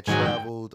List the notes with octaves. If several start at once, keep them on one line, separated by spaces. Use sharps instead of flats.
G#2 D#3 F#3 G#5
G5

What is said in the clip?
traveled